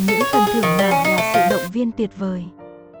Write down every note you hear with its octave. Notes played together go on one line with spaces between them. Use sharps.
A4
C#5
G#4
G#4
D#3
G3
C#4
D#4
A3
F3
C5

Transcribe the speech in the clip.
những phần thưởng nhỏ là sự động viên tuyệt vời.